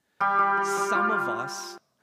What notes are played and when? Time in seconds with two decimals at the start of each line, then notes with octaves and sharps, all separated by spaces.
0.20 G3 G4
0.39 G3
0.57 G3
0.77 G3
0.95 F4